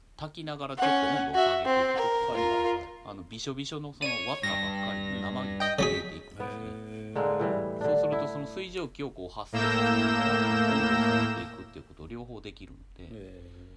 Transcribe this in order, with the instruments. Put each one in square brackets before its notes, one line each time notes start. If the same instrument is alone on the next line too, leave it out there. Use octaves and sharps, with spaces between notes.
[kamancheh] C#4 F#5
F#4 E5
C4
A#4
F4 A#4
[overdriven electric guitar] C#5 D5 [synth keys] D#7
[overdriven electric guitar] G2 [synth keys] A#6
[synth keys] D#5 G5
[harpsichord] C#3 F#3 G#4 [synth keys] B6
[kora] B3
D3 G#3 A#3 C4
A2 E3 G3
D3 D4
E4
[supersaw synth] A2 A#3 E6 G6 A#6 E7